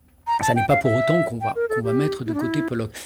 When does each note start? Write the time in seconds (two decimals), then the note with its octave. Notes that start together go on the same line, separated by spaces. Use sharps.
0.27 A#5
0.42 A5
0.56 G5
0.70 F5
0.84 E5
1.41 G5
1.55 A#4
1.69 A4
1.84 G4
2.26 E4
2.34 D4
2.41 E4